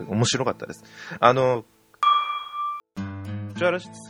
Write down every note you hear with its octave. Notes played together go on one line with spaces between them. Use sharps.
D6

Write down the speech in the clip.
面白かったです。あの、シュワルツ